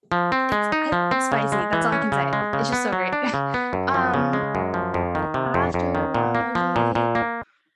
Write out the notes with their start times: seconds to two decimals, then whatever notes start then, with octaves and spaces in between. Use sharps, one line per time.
0.12 F3
0.32 C4
0.52 G#3
0.72 D#4
0.92 F3
1.11 C4
1.32 C#3
1.52 G#3
1.73 E3
1.92 C#4
2.12 C#3
2.33 G#3
2.53 C#3
2.72 B3
2.93 F#3
3.13 D4
3.34 C#3
3.54 B3
3.73 F#2
3.94 F3
4.14 C#3
4.33 G#3
4.55 F#2
4.74 F3
4.94 F2
5.15 D#3
5.34 C3
5.54 F2
5.74 F2
5.95 D#3
6.14 A#2
6.35 A#3
6.55 F3
6.76 A#2
6.95 A#2
7.15 A#3